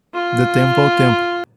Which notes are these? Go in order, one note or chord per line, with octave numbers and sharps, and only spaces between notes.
F4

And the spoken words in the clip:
Dê tempo ao tempo